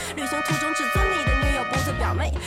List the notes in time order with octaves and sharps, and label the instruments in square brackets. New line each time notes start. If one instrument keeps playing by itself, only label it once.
[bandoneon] D5 F#5 [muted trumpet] D#5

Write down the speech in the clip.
旅行途中只做你的女友，不做表妹。